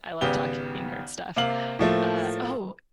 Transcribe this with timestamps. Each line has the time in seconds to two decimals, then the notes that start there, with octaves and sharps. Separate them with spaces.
0.21 G#1 C#3 B3 G4 G7
1.36 C3 A#3 F5 F#7
1.79 A2 F3 A3 A#3